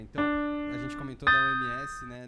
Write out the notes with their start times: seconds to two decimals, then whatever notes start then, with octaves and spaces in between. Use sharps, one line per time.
0.18 D4
1.27 D#6 G6 A6